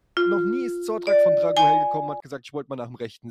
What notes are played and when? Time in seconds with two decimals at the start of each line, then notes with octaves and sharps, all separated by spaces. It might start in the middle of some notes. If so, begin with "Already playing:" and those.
0.17 F4
1.07 D5
1.57 G#5